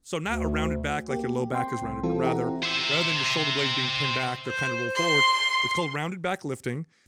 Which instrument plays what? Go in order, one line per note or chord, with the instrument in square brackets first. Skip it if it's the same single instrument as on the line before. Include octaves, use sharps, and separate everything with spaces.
[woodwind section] D2
[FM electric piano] A#3 G4
C4 G5 C6
C2 C3
E3 C4 F4 A4
C4 E4 G4 F#5 A#5
[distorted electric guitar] C5 E5
[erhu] C5
C6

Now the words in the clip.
So not a rounded back like your low back is rounded, but rather rather than your shoulder blades being pinned back, they're kind of rolled forward. It's called rounded back lifting.